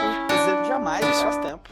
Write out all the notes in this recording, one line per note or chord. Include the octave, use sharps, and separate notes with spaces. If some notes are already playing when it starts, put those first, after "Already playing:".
Already playing: C#4 E4
D4 F#4
B3 D4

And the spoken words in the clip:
sim. Você jamais, Isso cara. faz tempo.